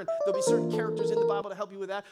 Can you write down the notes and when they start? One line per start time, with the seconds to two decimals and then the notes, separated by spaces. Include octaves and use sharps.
0.08 E5
0.20 D5
0.34 C5
0.47 E3 A#3 D4 F4 A#4
0.73 A4
0.99 A#4
1.17 A#4